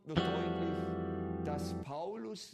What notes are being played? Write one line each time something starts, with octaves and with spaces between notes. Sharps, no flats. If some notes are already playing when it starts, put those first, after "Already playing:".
F2 E3 F3 G3 A3 F#4